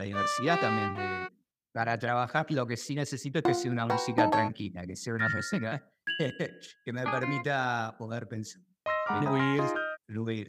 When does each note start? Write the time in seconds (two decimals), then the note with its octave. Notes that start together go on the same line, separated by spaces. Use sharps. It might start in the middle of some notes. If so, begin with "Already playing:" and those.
0.14 D5
0.47 G4
0.95 F#4
3.45 F4 F#5
3.90 F#4 B4 G5 A#5
4.18 D#4 A4
4.32 A4 C#5
5.19 F6 A6 A#6
6.07 G#6 F7 F#7
7.06 D4 G#4
7.23 F4
8.86 D#5 C6 E6 A#6
9.06 G#3 F#5 A#5 B5 D6 F6
9.26 E5 G5 G#5 A#5 B5 D#6
9.39 G#5 C6 F6 A#6 D7
9.58 D#4 F4 G#4 D#5 C6
9.75 D#5 D#6 F6 G6